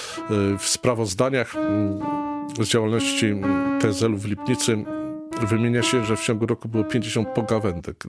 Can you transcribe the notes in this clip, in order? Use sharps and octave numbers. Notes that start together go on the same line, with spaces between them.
E4
D#4
D4
C#4
C#4
D4
D#4
E4
E4
D#4
C4